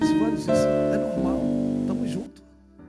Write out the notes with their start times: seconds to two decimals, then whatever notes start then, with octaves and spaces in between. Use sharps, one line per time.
0.01 D2 D#4
0.48 D2 D4 C5 E5
1.16 C2
1.37 G1